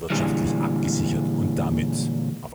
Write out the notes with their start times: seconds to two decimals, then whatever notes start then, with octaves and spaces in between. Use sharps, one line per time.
0.10 A#2 D3 E3 G3 G#3